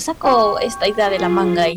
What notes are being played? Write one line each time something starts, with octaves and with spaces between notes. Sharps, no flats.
G5 C#6
F4 G#4